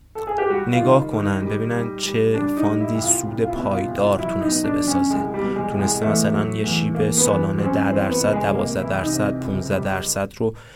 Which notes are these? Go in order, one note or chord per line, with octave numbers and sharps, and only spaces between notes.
A4
G#4
G4
G3 F#4
F4
D#3
D#3
D#4
G3
G3
G3
G3 D4
D#4
G3
E4
C2
F4
C2
F4
E4
B2
F4
C2
F4
F#3 E4
D#4
B2
D4
F#3
C#4
C2 G#3
G3
B2
G#3
C2
G#3
E2 A3
F#3
E2
E2 A#3
B3
E2
F#3 C4
C#4
E3 C4
B3
C#2
G#3
C3
A#3
E3 E4
D#4
C3
C#2
G3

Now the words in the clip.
نگاه کنن ببینن چه فاندی سود پایدار تونسته بسازه. تونسته مثلا یه شیب سالانه 10 درصد 12 درصد 15 درصد رو